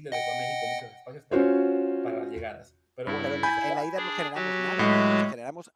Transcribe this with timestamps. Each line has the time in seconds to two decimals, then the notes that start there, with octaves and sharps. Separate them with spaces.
0.12 D#5 F#5 G5
1.31 C#4 F4 F#4 C5 C#5
3.07 G2 E4
3.43 G#5 B5 G6
3.97 D4 G#4
4.35 F#3 F#4 G4
4.79 A2 G#3